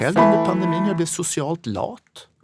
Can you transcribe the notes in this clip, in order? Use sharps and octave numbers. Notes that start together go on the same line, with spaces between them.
E3 A3 B5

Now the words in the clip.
själv under pandemin jag blev socialt lat.